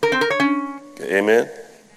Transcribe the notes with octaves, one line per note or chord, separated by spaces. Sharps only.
A#4
C4
A#4
C#5
C#4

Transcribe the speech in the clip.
Amen.